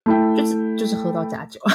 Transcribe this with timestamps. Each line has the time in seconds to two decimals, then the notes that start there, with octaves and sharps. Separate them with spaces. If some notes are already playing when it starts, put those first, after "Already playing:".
0.06 A3 E4 G5